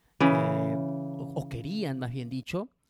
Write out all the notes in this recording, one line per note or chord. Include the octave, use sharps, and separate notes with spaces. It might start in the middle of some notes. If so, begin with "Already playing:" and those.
C#3 E3